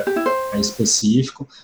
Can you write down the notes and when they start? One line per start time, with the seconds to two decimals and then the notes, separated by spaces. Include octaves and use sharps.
0.07 G4
0.16 E4
0.26 C5